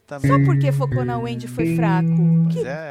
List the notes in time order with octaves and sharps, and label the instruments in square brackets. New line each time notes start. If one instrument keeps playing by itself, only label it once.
[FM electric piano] C#3
B2
E3